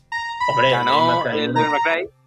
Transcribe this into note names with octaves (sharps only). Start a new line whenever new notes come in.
A#5
B5
A#5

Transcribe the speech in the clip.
Hombre, Ganó el uno. del McRae,